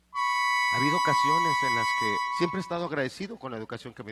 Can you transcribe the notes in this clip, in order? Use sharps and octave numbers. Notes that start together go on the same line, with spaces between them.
B5 C#6